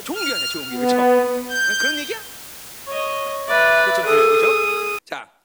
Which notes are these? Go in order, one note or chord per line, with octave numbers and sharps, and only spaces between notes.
F6
B3
G6
C#5 D#5
B4 D5 E5
G#4 A4 D#6